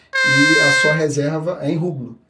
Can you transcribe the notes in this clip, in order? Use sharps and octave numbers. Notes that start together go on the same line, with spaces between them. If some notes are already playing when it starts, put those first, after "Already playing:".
C5